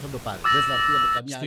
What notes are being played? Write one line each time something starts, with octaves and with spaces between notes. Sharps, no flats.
D6 E6 A6 A#6